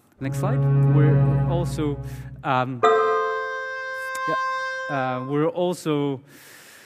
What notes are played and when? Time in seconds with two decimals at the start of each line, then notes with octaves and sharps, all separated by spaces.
0.21 B1 C#3
2.83 A4 C5 F5 E6